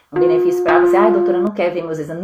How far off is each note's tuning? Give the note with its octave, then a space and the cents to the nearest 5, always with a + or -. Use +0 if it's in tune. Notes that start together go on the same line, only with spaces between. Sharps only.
F4 +40
F4 +10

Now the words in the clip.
Um benefício para você. Ah, doutora, não quer ver meus exames.